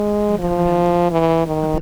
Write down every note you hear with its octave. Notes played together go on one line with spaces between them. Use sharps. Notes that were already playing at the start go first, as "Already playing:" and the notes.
Already playing: G#3
F3
E3
D#3